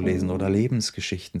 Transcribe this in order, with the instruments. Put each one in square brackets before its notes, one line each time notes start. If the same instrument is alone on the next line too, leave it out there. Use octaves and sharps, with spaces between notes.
[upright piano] C#3 G#3 C#4 F#4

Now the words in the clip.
lesen oder Lebensgeschichten